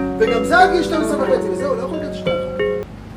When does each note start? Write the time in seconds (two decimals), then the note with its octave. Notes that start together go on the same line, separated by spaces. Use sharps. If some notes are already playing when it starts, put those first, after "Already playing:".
Already playing: F#3 C#4
0.27 B4
0.60 G3 G4
0.94 E4
1.01 A3
1.10 G#3
1.19 G3
1.26 F#3 G#4
1.60 G#4
1.94 D#5
2.27 C5
2.60 G#4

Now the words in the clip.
וגם זה עד גיל 12 וחצי, וזהו, לא יכול לקדש אותה אחר כך.